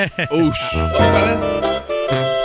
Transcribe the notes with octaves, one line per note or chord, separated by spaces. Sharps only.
E5
C#2 F#2 C3 D#4 F#4 A#4 D#5 A6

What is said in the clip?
Ush. ¿Otra vez?